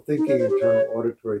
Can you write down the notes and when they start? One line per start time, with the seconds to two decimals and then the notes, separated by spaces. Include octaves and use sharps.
0.17 D#4
0.28 C#5
0.39 C5
0.49 G4
0.60 C#5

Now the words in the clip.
thinking, internal auditory